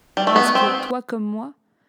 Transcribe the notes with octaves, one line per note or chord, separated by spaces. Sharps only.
G3
A3
B3
C4